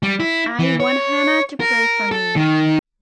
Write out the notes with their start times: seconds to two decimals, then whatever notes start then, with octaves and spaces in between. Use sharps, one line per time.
0.03 G3
0.20 E4
0.59 E3
0.80 C#5
1.60 A#4
2.11 A4
2.36 D#3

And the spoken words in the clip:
I want Hannah to pray for me.